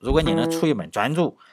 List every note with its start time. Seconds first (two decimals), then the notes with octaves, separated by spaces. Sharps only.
0.10 F3
0.22 D#3
0.26 E3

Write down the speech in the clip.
如果你能出一本专著。”